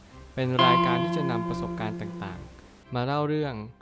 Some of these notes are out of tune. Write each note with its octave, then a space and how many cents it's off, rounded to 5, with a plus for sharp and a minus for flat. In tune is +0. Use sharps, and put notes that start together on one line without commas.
F3 +0 F4 -45 C6 +20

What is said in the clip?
เป็นรายการที่จะนำประสบการณ์ต่างๆ มาเล่าเรื่อง